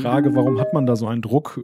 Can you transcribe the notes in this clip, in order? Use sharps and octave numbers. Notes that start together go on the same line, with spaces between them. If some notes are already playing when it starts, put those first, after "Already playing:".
D4
D4
D4
G4
D#5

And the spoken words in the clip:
Frage, warum hat man da so einen Druck?